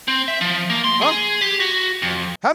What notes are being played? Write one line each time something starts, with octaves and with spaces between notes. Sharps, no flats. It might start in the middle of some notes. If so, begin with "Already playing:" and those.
C4
E5
F3
A#3
C6
G#4
G4
F#4
F2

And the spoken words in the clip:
Huh? How